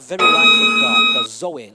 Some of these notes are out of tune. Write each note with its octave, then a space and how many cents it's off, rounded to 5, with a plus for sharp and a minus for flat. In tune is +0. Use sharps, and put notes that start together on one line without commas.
D#6 +30